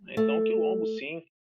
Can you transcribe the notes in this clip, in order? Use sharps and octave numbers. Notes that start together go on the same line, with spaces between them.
A3